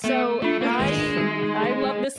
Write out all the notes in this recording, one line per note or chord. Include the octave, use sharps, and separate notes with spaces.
A3 B3
A3 D4 F4
A#3
D#3 G#3
G3 C4 D#4 F#4
A3